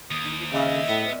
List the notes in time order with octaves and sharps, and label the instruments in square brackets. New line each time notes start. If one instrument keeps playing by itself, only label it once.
[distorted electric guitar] D#2 [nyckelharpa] D#6
[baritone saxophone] C#3 [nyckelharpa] D#5 [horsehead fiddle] E5
[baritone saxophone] A2 [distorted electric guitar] B3